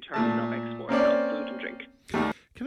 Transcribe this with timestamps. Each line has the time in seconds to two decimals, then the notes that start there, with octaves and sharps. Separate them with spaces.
0.14 A#2 A3 A5
0.89 A#3 C4 C#4 D5
2.14 D#2 G3 A3